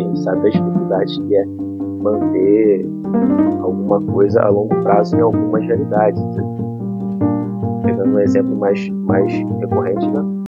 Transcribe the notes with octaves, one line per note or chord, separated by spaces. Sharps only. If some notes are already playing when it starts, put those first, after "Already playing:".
Already playing: F3
D3
G2 D4
F3
F3
D3
G2
G2
G2
G2
G2
F4
D#3 D#4
D#3
G3
D#3
G3
A#3
C4
G2 D4
D#4
G2 F4
G3
D#3
A#2
A#2
A#2
F3 G4
G4
F3 F4
A#2 D#4
A#2 D#4
F3
A#2
F3
A#2
A#2
A#2
G3
G3
A#2 D4
G3
A#2
A#2 A#3
G3 C4
A#2 C4
G3
G3
G3
A#2 D#4
F4
G3 D#4
A#2
A#2 G4
G3 F4
D#4
G3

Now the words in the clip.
a gente sabe das dificuldades que é manter alguma coisa a longo prazo em algumas realidades. Pegando um exemplo mais, mais recorrente na,